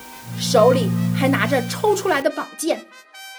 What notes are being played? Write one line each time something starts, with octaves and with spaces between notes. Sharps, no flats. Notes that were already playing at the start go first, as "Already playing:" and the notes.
A#2 F3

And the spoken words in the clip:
手里还拿着抽出来的宝剑。